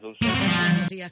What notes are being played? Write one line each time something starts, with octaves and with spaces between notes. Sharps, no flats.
A#3
F#4
C4
G3
F3